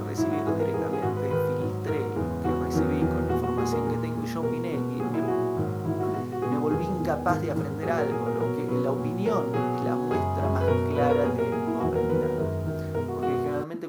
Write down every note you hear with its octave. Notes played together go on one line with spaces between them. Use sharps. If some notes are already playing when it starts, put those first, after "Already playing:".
Already playing: G#2 F#3
G#2 F#3 E4
F#4
G#2 E3 G#3 G#4
A#4
G#2 E3 G#3 G#4
G#4
G#2 D#3 G#3 F#4
B4
G#2 D#3 G#3 B4
G#2 F#3
G#2 F#3 A#4
E2 C#3 G#3
E2 C#3 G#3 F#4
E2 D#3 F#3
E2 D#3 F#3
A#2 G#3 F#4
F#4
A#2 G#3 G#4
A#4
A#2 G#3
A#2 G#3
B2 G#3 A#4
B2 G#3
A#2 F#3 G#4
E4
G#4
A#2 F#3 F#4
G#2 D#3 F#3
G#2 D#3 F#3 E4
F#4
B2 G#3 F#4
F#4
B2 G#3 G#4
B3
E2 D#3 G#3 G#4
E2 D#3 G#3
G#2 D#3 G#3
G#2 D#3 G#3
A#2 F#3 G#4
A#4
A#2 F#3 G#4
A#4
B2 F#3 A#4
B2 F#3 B4
A#2 F#3
A#2 F#3 A#4
B2 F#3 G#4
B2 F#3
F#2 C#3 G#3 G#4
F#2 C#3 G#3
B4
B2 F#3 A#4
B2 F#3 B4
A#4
A#2 F#3 G#4
A#4
A#2 F#3 G#4
E4
E2 D#3 F#3 F#4
A#4
E2 D#3 F#3 B4
A#4
F#2 D#3 G#3 A#4
F#2 D#3 G#3
B2 G#3 A#4
F#4
B2 G#3 F#4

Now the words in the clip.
recibir directamente, filtré lo que recibí con la información que tengo y yo opiné y me, me volví incapaz de aprender algo. Lo que, la opinión es la muestra más clara de no aprendí nada. Porque generalmente